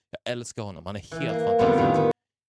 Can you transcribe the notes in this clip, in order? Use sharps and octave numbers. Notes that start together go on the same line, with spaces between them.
E3
A#3
F2 D3 G3 B3 F4 A5
A2 D#3 G4 G#5
B3